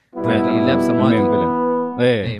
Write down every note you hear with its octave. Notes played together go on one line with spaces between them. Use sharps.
B2 G3 B3 E4
E3 B3